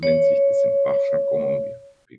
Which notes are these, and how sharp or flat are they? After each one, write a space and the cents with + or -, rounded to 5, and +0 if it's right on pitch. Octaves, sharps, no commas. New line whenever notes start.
C#5 +5